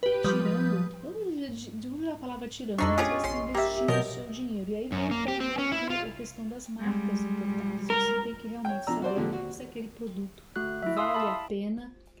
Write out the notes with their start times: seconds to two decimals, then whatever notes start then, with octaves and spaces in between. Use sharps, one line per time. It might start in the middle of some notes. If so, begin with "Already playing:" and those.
0.03 G4 B4
0.24 F3 G3 B4 D#6 G6
2.78 F2 C4 D4 D#4 A4 D#5 C#6
2.98 C#4 F4 G4 G#4
3.24 A#1 C#4 C6 C7
3.55 G3 A#3 G4 E5
3.88 B2 F#3 A#4 D#5 G6
4.92 F#2
5.11 A#3
5.28 G4
5.40 C4
5.58 C#4
5.72 E4
5.90 F4
6.79 G3 G#3
7.90 A#4
8.65 C#5 G5
8.87 B2 F3 D4 A#5 E6
9.02 F#4 C5 D5
9.15 A#2 D3 F3 G#3 D4 G4
9.33 F#4
10.56 A3 F#4 F#6
10.82 E4 E5
10.97 E5 F5 C6 D#6 E6
11.14 A5 B5